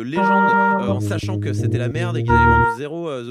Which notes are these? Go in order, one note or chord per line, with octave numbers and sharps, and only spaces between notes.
G3 A#4
G3
G#2
G#2
A#2
A#2
D#2 A#4